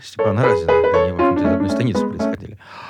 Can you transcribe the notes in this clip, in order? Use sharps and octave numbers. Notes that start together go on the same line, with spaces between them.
A4 C#5
G#4 B4
G#4 B4
B4
A4 C#5
C#4 F4
D4
A3 C#4
D4
A3 C#4
G#3 B3
A3 C#4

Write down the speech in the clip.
Степана Разина. Они, в общем-то, из одной станицы происходили.